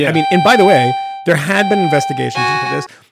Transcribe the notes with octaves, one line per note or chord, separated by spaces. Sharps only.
G5
G5
F#4 G#5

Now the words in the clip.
Yeah. I mean, and by the way, there had been investigations into this.